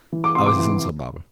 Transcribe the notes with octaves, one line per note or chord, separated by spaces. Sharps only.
E3
D6
C3 C6
D6
E3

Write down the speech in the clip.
aber es ist unsere Bubble.